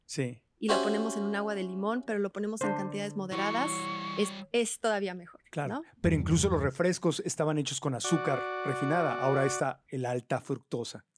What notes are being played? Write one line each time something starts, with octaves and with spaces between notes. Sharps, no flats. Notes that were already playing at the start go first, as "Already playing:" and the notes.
C#4 F#4 G4 C5 E5 G#5
D3 D4 C5
E3 G3 E4 F#4 C#5 C#6
E2 G2
F#4 D5